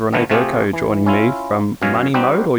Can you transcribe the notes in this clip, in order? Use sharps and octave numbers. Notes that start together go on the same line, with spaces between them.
A#2 D3 E3 A3 B3
C3 A3 F4 G4 G#4
E3
C#4 E4 F4
F#2 B2 C#5 F5 G#5
G3 C4 D#4 F#4 G4